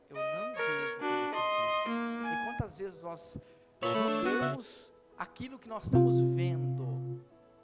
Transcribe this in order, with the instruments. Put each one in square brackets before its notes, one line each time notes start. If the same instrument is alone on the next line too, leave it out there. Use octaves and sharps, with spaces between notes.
[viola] D#5
A#4 C#5
D4 F#4
D#5 C6
A#3
G#5
[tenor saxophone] A#2 [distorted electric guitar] B4 A5 [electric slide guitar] C#5 [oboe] E6
[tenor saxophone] A3 [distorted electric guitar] B5
[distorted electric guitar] D4
[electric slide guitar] B3 [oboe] F#4
[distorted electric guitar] C#3 [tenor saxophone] E5
[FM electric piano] C3 F4